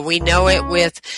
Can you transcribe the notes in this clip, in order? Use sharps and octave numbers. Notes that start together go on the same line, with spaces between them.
C#2
C#4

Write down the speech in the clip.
We know it with